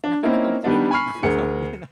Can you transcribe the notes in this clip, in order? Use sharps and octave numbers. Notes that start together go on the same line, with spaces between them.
D4
A#3 C4 C#4 D#4 E4 A#4
D#3 G3 B3 D4 D#4
G#5 B5 C#6 F6 C7
D2 G#4 A#4 C#7